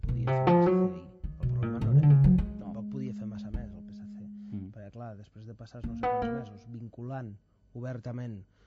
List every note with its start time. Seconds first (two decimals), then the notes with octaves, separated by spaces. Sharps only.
0.03 C3
0.08 B2
0.27 C3
0.47 F3
0.66 F#3
1.24 D#3
1.43 B2
1.62 A#2
1.81 A2
1.95 D#3
2.03 D3
2.10 C#3
2.24 F#3
2.38 G#3
3.54 G#3
5.84 A#3
6.03 B3
6.22 A#3